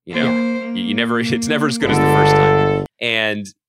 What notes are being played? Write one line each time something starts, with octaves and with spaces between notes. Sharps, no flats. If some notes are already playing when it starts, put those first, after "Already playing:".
A#3 C5
A#3
G1 D3 G#3 A4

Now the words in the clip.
You know, Yeah. you, you never, it's never as good as the first time. And